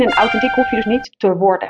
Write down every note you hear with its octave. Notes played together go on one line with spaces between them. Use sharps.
F5
G5
G5